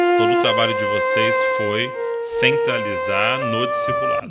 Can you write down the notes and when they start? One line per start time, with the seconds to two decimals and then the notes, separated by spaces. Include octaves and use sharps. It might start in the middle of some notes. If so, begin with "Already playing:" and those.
Already playing: F4
0.49 C5
1.95 A#4
2.32 A#4
2.68 C5
3.41 D5